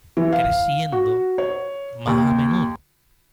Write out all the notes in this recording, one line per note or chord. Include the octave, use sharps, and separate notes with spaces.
E3
F5
F#4
C#5
D#2